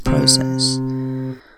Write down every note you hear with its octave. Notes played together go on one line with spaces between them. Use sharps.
C3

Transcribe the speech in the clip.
process.